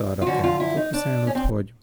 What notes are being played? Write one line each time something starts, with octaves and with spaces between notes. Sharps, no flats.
F4
F#2 D3 F3 F#4
F4
E4
D#4
D4
C#4
C4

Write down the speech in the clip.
arra kell fókuszálnod, hogy